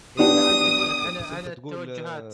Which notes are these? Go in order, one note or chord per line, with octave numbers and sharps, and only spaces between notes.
B3 D4 G4 D#6